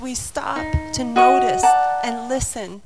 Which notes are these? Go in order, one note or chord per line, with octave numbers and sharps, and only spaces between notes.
D#4
F#4 D#5 C#6
D5 F#5 A5 A#5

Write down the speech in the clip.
we stop to notice and listen